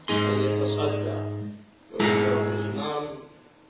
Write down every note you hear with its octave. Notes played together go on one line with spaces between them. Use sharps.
G#2 B2 D#4 G#4 C6
G#2 G#3 E4 G#4 A5 A#5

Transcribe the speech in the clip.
أن يتصدى ويفترض بالإمام